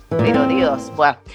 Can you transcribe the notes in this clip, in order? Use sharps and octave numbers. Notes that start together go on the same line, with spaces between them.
E3
A#2
A#3
C4